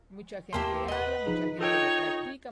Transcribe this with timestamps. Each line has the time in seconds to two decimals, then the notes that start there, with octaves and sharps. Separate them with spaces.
0.53 D#2 A3 A#3 G4 A#4 C6
0.88 B4 D#5 F#5
1.26 F3 D#4 G#4
1.59 D#4 F4 A4 C#5 G5